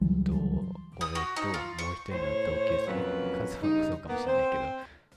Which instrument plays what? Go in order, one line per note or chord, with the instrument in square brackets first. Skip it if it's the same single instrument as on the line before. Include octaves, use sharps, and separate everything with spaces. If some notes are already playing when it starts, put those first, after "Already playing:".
[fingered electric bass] C#2 E3 F#3 G3
[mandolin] D#6
F#4
D#4
F4
C#6
[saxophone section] A2 C5 C#5
F2 F#3 A#3 C#4 B4
G2 C#3 D#4
A#3 B3
C4 C5